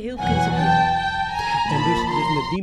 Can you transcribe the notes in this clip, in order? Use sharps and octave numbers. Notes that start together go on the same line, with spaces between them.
E2 B2 F#3 F#5 G#5
G5 A5
G5 A5
G#5 A#5
A#2 F3 A5 B5
A#5 C6